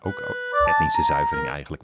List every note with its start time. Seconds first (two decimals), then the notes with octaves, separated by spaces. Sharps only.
0.05 B4
0.53 D5
0.67 A5
0.95 A#5
1.32 A#4